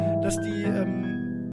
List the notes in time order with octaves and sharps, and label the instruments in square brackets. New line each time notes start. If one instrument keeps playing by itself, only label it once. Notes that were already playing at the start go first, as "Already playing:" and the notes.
Already playing: [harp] G#2 E3 G3
F#6
G6
G#6
B2 G3 B3 A6
G#6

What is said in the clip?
dass die ähm,